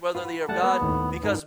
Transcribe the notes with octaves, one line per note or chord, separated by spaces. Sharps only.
F4 B4 F#5
G3 A3 F#5 A5
A#3 B3
D#2 A2
G#2 A#4